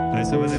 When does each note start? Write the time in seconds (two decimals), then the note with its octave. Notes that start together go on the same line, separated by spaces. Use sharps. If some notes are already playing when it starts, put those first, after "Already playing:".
Already playing: E3 F#5
0.12 D2
0.32 D3